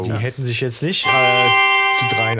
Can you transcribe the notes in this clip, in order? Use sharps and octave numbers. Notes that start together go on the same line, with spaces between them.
G4 C6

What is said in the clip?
Oh. die hätten sich jetzt nicht äh, zu dreien